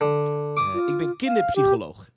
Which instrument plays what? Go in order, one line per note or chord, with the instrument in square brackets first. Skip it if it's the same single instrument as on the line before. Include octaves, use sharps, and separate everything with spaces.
[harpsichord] D3
D6 D#6
[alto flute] F4
F5
G4